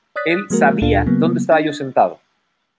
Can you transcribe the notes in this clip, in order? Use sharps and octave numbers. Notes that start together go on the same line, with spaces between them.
C#5 D5 D#6 F#6 A6 B6
F3 G#3 A#3 F#4 A#4
D2 A#2 D4 F4 A4 F5
C#3 F#3 A#3 B3
D4 D#5 A6